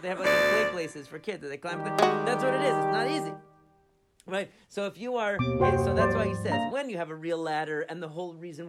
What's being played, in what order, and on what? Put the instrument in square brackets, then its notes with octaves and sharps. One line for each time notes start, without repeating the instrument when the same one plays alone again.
[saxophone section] D2 B2 D5
[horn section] D#3 G3 G4
[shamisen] G#3 F#4
[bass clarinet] D#2 [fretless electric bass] B2 B3 C4 [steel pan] D6
[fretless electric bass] F#2 C3 [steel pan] F#4 C5 G5
[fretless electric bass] G#2 F3 G3 [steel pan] C5 D5
[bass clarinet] A#3 [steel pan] D4 A#5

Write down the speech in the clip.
They have like in play places for kids that they climb. That's what it is. It's not easy. Right. So if you are, so that's why he says when you have a real ladder, and the whole reason